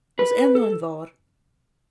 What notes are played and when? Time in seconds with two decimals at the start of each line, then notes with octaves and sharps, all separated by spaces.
0.19 B4
0.55 A4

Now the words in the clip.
hos en och en var.